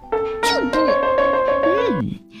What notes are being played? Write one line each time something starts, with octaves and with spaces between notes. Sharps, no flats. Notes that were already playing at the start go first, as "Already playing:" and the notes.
A4
A#4
C5
C#5
C5
C#5
C5
C#5
C#5
B4